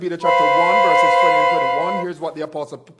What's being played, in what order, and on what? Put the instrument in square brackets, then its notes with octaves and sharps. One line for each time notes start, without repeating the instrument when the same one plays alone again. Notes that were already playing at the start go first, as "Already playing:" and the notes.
[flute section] B4 C5 F5 B5